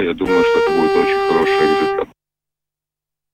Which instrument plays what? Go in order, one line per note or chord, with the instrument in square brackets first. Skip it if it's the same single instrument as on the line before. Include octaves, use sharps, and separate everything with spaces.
[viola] A#4
G4
G4